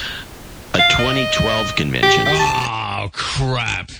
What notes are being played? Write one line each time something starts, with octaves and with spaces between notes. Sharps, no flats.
F5
D#5
G4
G4
A5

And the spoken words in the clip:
A 2012 convention. Oh crap.